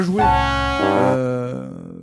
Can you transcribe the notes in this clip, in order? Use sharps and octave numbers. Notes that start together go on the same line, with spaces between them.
C2 A2 C#4 F#5 A5
G2 D#4